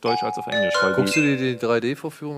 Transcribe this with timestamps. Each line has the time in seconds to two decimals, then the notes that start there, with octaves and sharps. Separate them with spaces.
0.06 F#5 G#5
0.52 D5
0.74 B4 C6 F6
1.11 C7 D#7 E7